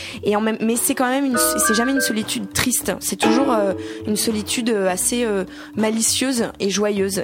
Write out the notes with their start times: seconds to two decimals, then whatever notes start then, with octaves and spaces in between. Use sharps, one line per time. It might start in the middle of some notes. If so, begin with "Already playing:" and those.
1.34 E4 B4 D#5 D#6 F#6
1.62 D6 G6 G#6
1.96 B4 D5 G6
3.23 D#4 E4 A4 G#5